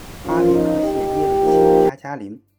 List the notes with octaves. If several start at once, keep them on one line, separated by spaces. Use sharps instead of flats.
F3 A#3 C#4 F4
D#4
G4
F3 A#3 D#4